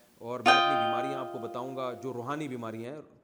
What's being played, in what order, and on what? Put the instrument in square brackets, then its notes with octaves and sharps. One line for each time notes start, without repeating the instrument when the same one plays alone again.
[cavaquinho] F4 D#5 G5